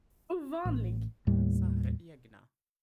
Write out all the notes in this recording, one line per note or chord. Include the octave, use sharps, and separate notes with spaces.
A1
D#2 A2 G3